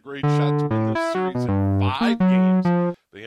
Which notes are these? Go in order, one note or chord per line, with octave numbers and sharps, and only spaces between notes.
D3
A2
E4
F#3
B2
G2
A#3
F#3
F3